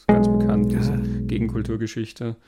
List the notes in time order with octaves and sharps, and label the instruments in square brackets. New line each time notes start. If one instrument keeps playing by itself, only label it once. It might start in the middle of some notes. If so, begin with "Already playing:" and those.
[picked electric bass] B1 G#3